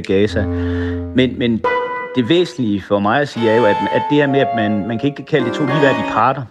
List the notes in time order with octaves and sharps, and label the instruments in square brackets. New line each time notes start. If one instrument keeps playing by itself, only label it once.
[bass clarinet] F2
[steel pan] B4
[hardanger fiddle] G#3 A4
[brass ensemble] G#4 C#5 F5
[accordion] G3 D4 C5 [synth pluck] D#4 F4
[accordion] E3 D4 [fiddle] C#4 D#5 [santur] F#4 C#5 A#5 [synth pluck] C7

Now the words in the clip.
Gaza. Men, men det væsentlige for mig at sige er jo, at, at det her med, at man, man kan ikke kalde det to ligeværdige parter.